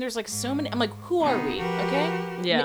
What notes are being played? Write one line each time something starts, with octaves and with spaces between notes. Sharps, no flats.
G#2
C3 B3 D#4
F3 F#4 G4 A#4 B4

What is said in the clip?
There's like so many. I'm like, who are we? Okay? Yeah.